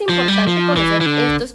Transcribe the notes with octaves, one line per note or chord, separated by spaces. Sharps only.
F3
G3
F3
E3
E3
D3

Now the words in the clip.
importante conocer estos